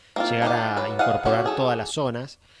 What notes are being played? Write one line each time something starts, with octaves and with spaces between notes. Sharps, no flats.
A#3 C4 F4
D4 D#4 F4 G4
F#3 B4
G#4 D#5 F5 F#5
C#4 F#4 G4
G#4 A4